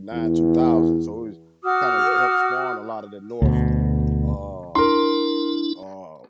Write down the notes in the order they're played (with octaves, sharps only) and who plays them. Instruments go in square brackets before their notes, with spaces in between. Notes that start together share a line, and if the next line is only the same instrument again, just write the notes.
[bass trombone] E2
[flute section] F#4 D6 D#6 F6
[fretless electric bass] D2 B2
[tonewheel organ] D4 E4 [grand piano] A#4 C6